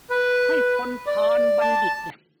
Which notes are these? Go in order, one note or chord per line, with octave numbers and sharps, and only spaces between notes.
B4
D5
A5